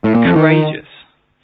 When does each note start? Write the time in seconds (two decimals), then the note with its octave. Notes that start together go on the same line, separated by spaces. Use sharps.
0.04 A2
0.15 A#2
0.25 F2
0.36 D#3